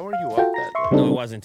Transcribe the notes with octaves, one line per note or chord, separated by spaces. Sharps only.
F5
F4 F#4 A4 G5
A#5 A#6
E5 C6 C#6
C#3 G3 C4 D4 D#4 A4